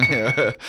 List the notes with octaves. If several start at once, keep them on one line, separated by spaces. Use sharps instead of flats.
C#7